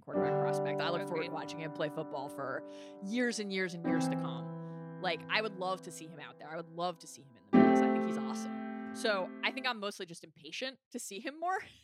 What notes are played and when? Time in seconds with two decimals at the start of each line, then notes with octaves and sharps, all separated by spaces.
0.13 D3 G3 D4
3.84 E3 C4 E4
7.53 A3 C4 G4